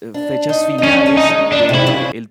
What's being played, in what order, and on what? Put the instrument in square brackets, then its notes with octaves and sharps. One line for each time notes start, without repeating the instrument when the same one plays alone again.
[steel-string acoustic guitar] D4
D#4
D#4
[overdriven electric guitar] C#4 [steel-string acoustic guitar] D4
[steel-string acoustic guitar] C#4
[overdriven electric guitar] D#4
[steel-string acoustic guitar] G#3
[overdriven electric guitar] D4
[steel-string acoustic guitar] C3
[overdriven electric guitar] E4
[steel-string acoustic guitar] C#3